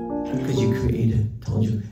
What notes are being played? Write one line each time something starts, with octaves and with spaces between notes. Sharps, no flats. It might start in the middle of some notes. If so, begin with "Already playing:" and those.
Already playing: F3 A#3 G#5
D4
C3
G3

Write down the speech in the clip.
because you created, told you.